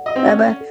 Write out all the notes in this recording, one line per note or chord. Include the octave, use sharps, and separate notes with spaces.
D#5
C4
C#4